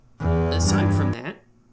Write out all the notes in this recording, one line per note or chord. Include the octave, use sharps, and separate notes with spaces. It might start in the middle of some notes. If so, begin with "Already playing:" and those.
E2
G2